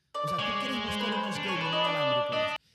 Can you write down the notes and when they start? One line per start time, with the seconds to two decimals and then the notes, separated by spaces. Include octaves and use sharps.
0.14 D5
0.27 D5
0.39 G#3 C#5
0.88 C5
1.00 B4
1.12 C5
1.23 C#5
1.36 D4
1.46 C#4 C#5
1.55 D4
1.61 B4
1.73 D#5
1.84 D5
2.33 D4 D#5